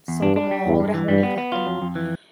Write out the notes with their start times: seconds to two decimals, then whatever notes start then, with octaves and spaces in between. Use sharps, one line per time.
0.08 E2
0.22 G2 D4
0.36 D4
0.51 G3
0.66 E2 G2
0.80 G2
0.94 E3
1.08 G2 G3
1.23 B3
1.38 B3
1.52 F4
1.67 F2
1.82 F2
1.95 E3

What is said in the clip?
Son como obras únicas, como